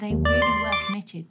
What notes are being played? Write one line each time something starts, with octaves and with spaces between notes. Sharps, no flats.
D#2
D5
C6
D6